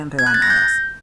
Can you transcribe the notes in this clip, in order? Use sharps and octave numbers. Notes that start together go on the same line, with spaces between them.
G#6
F#6
A6
A#6
G6